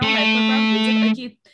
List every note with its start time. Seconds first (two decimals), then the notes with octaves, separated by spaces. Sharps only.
0.02 A3 A4